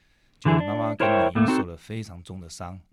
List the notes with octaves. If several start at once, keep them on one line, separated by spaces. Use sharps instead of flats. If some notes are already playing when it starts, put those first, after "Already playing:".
D3 E3 E4 G#4
D4
E4 A#4 C5 C#5 E5 G5
A2 A3 A#3
C4 D#4 F#4 A4